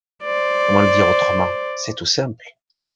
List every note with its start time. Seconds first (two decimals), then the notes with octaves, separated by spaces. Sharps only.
0.23 C5 D5